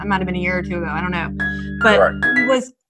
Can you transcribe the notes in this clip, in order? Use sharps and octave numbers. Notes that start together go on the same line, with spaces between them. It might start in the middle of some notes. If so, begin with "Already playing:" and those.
Already playing: D2 D3 G3
G#6
F6
D#3 B3 D#4 G#4 G#6
B6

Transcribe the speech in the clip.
It might have been a year or two ago. I don't know but right. he was